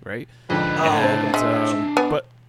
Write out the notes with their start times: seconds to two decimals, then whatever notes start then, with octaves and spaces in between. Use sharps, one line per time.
0.50 F2 G#2 D3 D4 B4 D#5
1.03 C4 A5
1.34 G#3 E5
1.97 B3 G#5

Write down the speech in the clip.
right? Oh, and okay. um, but